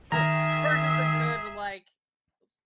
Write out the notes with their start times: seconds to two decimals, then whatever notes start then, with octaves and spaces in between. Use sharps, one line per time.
0.12 D#3 G#4 E5 A#5